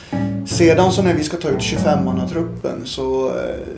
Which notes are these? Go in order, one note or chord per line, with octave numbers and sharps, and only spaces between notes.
A2 G3 C#4
F2 A2 C#3
B1 A2
G1 G#2 F#3 G#3
A#1